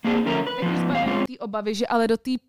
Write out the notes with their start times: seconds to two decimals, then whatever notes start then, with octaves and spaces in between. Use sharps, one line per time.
0.04 A#3 C4 D4 G#4
0.26 D3 F3 A3 C#4 A#4
0.47 B4
0.62 F3 B3
0.91 E2 G2 F5
1.06 G#3 C4 F4 C#5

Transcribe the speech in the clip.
teď už zbavený té obavy, že ale do té